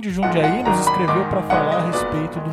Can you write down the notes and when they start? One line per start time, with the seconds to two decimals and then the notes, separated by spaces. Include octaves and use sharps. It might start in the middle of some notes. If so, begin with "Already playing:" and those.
0.23 B1 A#2 F3 G#3 F#5
0.44 F#5
0.65 G#1 F#2 D#3 F#3 D4 A#5
0.87 B5
1.08 G#2 D#3 G#3 D#4 D6
1.50 B1 B2 G#3 B3 D4 F#5
1.72 D#5
1.93 B1 A#2 F#3 B3 D5
2.36 D#3 G#3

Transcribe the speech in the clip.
de Jundiaí, nos escreveu para falar a respeito do